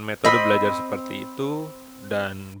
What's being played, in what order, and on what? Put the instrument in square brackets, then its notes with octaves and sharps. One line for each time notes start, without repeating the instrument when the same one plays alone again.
[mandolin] C4 B5 [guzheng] D#5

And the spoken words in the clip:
metode belajar seperti itu dan